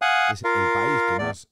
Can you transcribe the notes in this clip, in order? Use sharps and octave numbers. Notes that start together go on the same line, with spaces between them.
F5 F#5 G#5 D#6 F#6
F4 A#4 F5
E2 D5